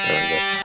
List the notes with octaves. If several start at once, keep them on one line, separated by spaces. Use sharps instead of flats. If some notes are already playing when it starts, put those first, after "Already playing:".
Already playing: G3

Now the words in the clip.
Euh,